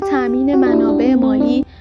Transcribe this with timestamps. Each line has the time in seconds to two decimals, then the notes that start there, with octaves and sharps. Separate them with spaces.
0.02 G4
0.53 F#4
0.66 D4
0.71 E4
0.88 D4
1.05 C4
1.23 C4
1.40 D4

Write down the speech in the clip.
تأمین منابع مالی